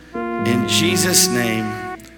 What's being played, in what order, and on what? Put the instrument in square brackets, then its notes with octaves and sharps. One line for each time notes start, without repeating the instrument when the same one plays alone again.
[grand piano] A#3 [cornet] F4
[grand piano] G#2
G#2
[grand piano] F#3 [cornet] F#4
[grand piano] F#3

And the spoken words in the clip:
in Jesus' name.